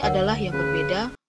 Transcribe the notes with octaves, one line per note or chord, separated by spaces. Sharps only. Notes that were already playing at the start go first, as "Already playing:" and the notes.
D2 A#4 C#5 F#5
C#3 B4